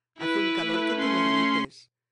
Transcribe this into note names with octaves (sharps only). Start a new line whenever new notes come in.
E4 B4
A3
C#4 C6